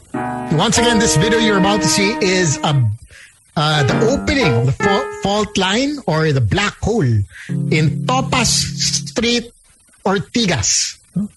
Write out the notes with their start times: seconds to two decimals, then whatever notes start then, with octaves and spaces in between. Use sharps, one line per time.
0.14 D2 B2
0.74 D#3 D#4 A#4 F5 A#5
3.73 G#4 G5
3.90 F2 A2 C#3 A#3 D4 G4
4.08 G2
4.41 A#4 C5 E5 F5 G5 B5
4.80 G#4 A4
7.49 C#3 F3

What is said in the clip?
Once again, this video you're about to see is a, uh, the opening of the fa- fault line or the black hole in Topas Street, Ortigas.